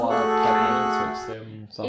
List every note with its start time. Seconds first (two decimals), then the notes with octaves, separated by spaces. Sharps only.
0.10 A3 F#4 G#4 A4 C#6 F#6